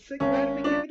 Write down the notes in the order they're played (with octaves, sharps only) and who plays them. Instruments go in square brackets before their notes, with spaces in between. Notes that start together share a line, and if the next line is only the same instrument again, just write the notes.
[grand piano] G#1 [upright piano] C#4
[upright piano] D4